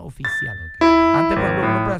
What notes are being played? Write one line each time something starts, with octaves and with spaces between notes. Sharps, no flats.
A6
E4
G#1
A2